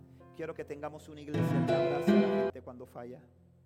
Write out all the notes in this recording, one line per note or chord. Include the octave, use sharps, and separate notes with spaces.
B2 E3
C#3 E3
F4 B4 C5 E5 G5
G#3 F4 G4 B4 E5